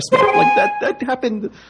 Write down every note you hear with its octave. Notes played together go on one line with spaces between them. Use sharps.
C5
C6
G#4
G5
G#5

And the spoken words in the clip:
Smith. Like that, that happened